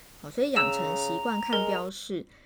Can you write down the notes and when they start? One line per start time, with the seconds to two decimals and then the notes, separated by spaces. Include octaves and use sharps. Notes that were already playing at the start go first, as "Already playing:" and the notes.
0.56 C#3 A#5 E6 E7
1.53 G#3 A#4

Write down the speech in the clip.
好，所以养成习惯看标示，